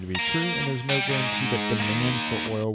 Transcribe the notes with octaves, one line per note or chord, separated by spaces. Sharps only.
A#3 A#5
G3
G#3 D#4
A#3 D#4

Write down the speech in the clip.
to be true, and there's no guarantee that demand for oil